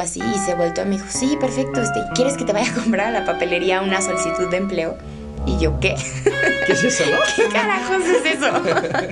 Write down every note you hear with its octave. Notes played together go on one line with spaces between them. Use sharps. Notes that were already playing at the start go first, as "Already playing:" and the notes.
G4
C#3
F5
E3
D4 F#4 G5
E5 C#6
D2
C#2
C3
C#5
C#5
G#5
G#3
B3
C#4
F4